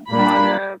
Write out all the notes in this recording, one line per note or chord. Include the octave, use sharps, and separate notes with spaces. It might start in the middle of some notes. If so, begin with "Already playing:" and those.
A#2 G3 A#3 D4 B5